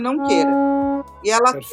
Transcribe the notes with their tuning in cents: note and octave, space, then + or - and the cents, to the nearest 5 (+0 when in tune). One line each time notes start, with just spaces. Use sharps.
C#4 +5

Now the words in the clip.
não queira. E ela Perfeito.